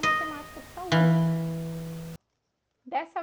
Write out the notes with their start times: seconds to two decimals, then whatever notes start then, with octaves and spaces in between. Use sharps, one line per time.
0.03 D#5
0.92 E3